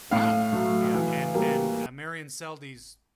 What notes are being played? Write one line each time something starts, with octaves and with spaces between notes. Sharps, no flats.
A2 F5
F#3 A3
E3
G3 A#3